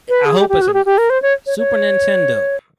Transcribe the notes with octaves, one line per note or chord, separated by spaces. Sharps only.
B4
G#4
G4
G4
F#4
G#4
G4
G4
A#4
C5
C#5
C#5
C#5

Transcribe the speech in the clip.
I hope it's enough. Super Nintendo,